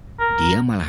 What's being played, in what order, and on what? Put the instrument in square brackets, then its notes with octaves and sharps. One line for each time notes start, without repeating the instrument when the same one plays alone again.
[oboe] A#4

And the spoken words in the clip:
Dia malah